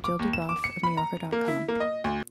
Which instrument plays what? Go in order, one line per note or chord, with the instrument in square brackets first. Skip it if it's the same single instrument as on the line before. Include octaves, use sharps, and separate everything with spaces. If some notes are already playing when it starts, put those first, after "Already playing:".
[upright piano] D6
D#2
E7
D6
C#7
B5
A#5
A#3
E4
A#3
D#5
D2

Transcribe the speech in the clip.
Jill Duboff of NewYorker.com.